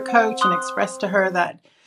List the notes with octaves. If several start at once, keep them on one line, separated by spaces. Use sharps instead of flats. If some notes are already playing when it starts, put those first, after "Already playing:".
Already playing: C4
F#5
C6 D#6 F#6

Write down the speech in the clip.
coach and expressed to her that